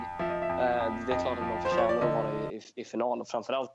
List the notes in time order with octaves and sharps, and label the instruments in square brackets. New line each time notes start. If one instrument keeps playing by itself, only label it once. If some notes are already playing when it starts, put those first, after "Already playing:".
Already playing: [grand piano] F2
[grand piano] F3 [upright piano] E5
[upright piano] D#5
E5
[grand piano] F2
F2
[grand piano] F2 [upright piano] D#5
[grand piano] F3
[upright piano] C5
[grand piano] F3
[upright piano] C#5
D5
[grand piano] D3 [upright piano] D#5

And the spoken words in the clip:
Uh, det är klart att man förtjänar att vara i, i, i final och framförallt